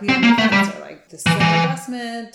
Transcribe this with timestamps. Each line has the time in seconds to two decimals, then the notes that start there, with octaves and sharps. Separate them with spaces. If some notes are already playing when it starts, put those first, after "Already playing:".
0.09 C4
0.23 A#3
0.38 A3
0.52 G3
1.26 E3
1.41 E3